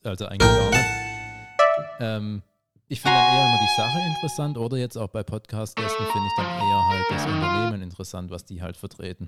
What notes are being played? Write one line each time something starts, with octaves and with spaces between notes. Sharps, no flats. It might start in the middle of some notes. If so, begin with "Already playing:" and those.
A#1 A2 A#4 G5
F#5 A5
D5 E5
F#4 G#5 A#5 C6
A3
A#5
F3
A#5
A#4
D2
D#3
F4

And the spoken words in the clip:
also eigentlich gar nicht. Ähm, ich finde dann eher immer die Sache interessant oder jetzt auch bei Podcast-Gästen finde ich dann eher halt das Unternehmen interessant, was die halt vertreten.